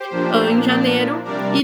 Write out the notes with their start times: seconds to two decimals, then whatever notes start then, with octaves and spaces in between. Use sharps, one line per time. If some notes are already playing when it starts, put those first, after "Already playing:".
Already playing: G4 C5
0.10 A#2 F3 A#3 D4
0.67 A#4 D5
1.24 C3 G3 D4 A#4 D5